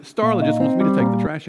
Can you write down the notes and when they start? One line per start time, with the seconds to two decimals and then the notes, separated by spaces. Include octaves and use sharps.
0.22 A#2
0.42 D#4
0.60 C4
0.80 G3
1.00 A#2